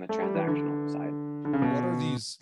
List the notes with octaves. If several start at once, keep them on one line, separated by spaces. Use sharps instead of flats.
A3
G3
E3
D3
D3
C#3
B2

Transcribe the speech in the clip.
the transactional side. What are these